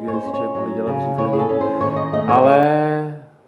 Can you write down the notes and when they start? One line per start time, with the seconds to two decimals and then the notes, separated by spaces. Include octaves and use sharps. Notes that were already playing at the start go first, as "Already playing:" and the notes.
Already playing: G#3
0.08 C#5
0.13 C5
0.23 C#4
0.33 C#5
0.55 F#3
0.87 C#3
1.18 E3 C#5
1.33 G#4
1.39 A4
1.49 C#4
1.61 C5
1.81 D#3 C#5
1.96 D#5
2.12 A3 D#5
2.29 C#5
2.44 G#3 G#4